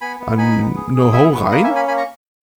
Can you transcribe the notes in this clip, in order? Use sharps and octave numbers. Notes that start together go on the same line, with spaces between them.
B3 G#5 B5
B3
D#4 G#5 B5
B3
G#4
G#4
B3 E5 G#5
B3
A#3 D#5 F#5
E5 G#5
C#4
G#5 B5
A#3 G#5 B5
A#5 C#6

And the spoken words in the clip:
an Know-how rein.